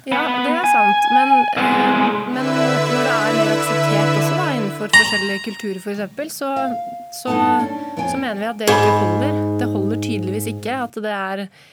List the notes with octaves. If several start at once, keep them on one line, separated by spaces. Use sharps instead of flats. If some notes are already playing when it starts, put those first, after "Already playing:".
B3
G#5
C2 G#3
D3 E4 B4 E5 E6
A#5
F5
G2 D#4 A4 F#5 A5
C#4 D4
F2 B3 C#5 G5 G#5
G#2 G#4 B5